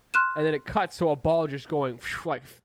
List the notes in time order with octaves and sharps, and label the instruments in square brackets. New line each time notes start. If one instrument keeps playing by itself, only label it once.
[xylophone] C6 F6 F#6 D#7 E7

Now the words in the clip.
and then it cuts to a ball just going like